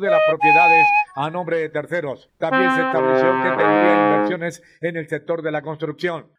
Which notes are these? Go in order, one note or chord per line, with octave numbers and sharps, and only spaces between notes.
D#5
G#5
C4
C3
G#2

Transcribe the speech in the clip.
de las propiedades a nombre de terceros. También se estableció que tendría inversiones en el sector de la construcción.